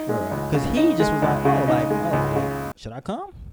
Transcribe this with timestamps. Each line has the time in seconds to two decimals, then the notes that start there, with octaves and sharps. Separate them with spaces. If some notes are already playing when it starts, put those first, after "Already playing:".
Already playing: D#4
0.09 G#3
0.31 C#2
0.54 C#3
0.77 D#4
1.00 G#3
1.22 C#2
1.45 C#3
1.68 D#4
1.90 G#3
2.13 C#2
2.36 C#3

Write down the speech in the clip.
Right. Right. Cause he just was like, "Oh, like oh, like should I come?"